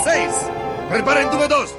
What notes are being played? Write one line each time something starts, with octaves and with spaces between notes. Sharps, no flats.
F4 A4
C4
F4
C4
F4
C4
C4 A4
C4 D5
C5